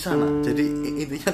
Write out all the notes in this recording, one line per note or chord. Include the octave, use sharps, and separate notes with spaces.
D3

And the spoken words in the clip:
sana. Jadi intinya